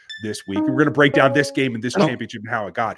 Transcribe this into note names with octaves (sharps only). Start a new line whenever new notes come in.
A6
D#4
C#4